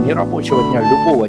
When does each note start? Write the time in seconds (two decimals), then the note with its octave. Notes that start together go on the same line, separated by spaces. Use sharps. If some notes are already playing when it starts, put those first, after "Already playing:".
Already playing: A2 E3 B3 D4 F#4
0.50 D3 A3 D4 F#4 B5
0.81 A5